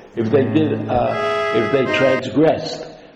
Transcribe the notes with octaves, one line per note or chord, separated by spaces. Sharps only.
A2
G#4 E5
D#4 C5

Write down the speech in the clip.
If they did uh, if they transgressed